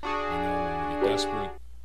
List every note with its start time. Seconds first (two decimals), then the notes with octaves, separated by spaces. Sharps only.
0.03 D4 F#4 G#4
1.01 G4 B4